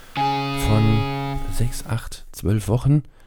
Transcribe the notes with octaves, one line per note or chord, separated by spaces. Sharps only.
C#3 G#4 G#5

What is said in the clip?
von sechs, acht, zwölf Wochen,